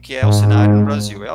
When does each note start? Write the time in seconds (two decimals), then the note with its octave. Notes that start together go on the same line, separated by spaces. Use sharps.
0.22 G#2